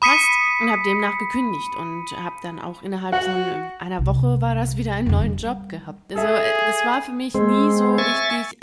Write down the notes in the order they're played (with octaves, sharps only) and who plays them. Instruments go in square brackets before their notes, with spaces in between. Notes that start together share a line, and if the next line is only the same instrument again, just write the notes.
[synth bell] B5 D#6 B6 C#7 D#7
[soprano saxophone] F#4 [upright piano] F#5
[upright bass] C2
F2 D3
G3
[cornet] G#4 [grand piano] A4 E5
[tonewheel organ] G#3 C4
E5 G#5 C#6 A6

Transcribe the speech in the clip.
passt und habe demnach gekündigt und habe dann auch innerhalb von einer Woche war das wieder einen neuen Job gehabt. Also äh, das war für mich nie so richtig